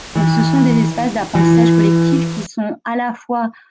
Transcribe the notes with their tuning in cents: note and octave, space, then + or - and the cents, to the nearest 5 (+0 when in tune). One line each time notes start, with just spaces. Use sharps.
E3 -30
E3 +20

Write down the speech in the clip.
ce sont des espaces d'apprentissage collectif qui sont à la fois,